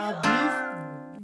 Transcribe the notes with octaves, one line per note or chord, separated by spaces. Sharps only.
C4 D4 F4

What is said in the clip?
A Biff.